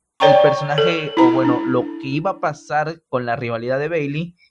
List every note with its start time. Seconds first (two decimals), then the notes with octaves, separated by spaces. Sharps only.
0.20 C#5 D5 G5 A#5 C#6
0.78 A4
1.17 E4 A#5
1.45 D4